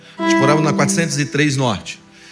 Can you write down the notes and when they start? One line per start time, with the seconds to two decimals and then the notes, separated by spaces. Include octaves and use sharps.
0.19 G3 E4
0.61 G3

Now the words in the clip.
A gente morava na 403 Norte.